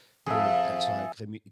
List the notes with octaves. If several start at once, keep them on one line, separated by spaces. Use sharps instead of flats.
F2 G#4 E5